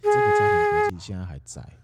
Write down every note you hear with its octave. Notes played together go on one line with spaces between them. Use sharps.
G#4